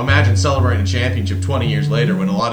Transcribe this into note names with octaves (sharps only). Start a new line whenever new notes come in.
F#2
G2
F#2
F#2
D3
F#3